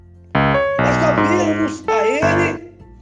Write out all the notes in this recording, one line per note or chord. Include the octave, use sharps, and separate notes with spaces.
C#2
C#5
B1
G#2
A4
G1